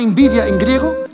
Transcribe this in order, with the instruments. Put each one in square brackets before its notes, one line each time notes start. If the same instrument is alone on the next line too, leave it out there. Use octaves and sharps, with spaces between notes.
[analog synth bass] D2 [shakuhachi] C5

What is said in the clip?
envidia en griego?